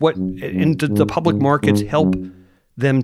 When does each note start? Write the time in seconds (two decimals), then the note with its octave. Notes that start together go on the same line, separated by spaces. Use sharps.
0.16 F#2
0.52 F#2
0.89 G#2
1.26 G#2
1.63 G#2
1.99 F#2